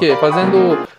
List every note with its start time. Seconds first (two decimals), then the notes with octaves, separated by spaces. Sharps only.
0.09 G4 A#4 D5 F5 B5
0.30 E5 F#5 G5 B5 C#6 D#6
0.42 C3 E3 G3 G#3 A#3
0.55 A#3 C4 A#4 D#5
0.69 C#4 D4 F4 G#4